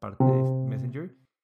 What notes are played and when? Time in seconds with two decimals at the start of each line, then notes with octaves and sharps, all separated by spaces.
0.20 C3